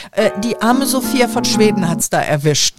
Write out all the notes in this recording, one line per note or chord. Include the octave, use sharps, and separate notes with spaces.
F#4 A4 C#5 D#5 G5
A3 B3 D4 D#4
A3 F4
B2
C#3 G#3 A#3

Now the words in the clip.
Äh, die arme Sophia von Schweden hat es da erwischt.